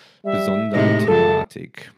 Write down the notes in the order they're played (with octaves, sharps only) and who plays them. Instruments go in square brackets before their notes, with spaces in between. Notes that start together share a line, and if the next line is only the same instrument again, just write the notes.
[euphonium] G3 [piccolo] E5
[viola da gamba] A2 C3 G#3 [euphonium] D#4 [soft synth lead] A#6
[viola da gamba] F#2 C#3 [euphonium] F4 [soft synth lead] A4 [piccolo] A5